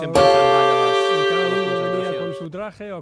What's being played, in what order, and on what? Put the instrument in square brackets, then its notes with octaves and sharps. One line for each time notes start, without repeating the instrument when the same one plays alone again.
[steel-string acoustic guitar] F4 A4 [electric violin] G4 [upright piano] C#5 [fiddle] D6